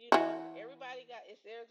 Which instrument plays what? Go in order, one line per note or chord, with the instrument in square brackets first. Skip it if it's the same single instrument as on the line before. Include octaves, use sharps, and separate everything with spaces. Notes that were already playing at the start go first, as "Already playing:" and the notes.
[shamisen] E3 F#4